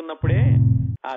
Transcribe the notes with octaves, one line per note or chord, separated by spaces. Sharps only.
F1 A2 C3 E3